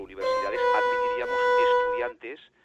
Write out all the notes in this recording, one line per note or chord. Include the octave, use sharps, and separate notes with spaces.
C5
B4
B4